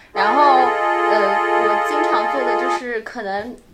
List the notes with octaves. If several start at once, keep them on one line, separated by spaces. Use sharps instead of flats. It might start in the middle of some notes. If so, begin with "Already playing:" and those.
F4 G#4 A4 D#5